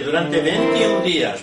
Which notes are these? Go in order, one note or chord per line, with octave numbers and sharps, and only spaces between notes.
D3
E3 C4 E4 A#4